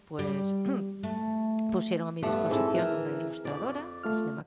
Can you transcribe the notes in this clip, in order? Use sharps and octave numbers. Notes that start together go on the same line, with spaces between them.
G3
A3
G2 A3 B3
G#2 C4 E4 G#4 A4
E3 A#4
F2 D5
A3 F4 F6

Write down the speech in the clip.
pues, pusieron a mi disposición una ilustradora que se llama